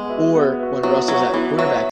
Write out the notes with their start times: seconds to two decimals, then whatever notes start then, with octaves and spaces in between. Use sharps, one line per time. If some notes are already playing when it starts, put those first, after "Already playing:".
Already playing: G#3 B3
0.09 F#4 B4 E5
0.35 B3
0.59 F#4 B4 E5
0.83 F#3 B3
1.08 F#3 F#4 B4 E5
1.34 E3 B3
1.58 F#3 F#4 B4 E5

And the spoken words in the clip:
or when Russell's at the quarterback